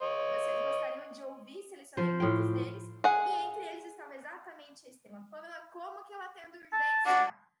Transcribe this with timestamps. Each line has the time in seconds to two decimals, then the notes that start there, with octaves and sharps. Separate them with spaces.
0.02 C#5 D#5
1.97 F3 C5
2.20 A2 F4 G5
3.04 G#4 F#5
6.73 A5
7.06 D4 F#5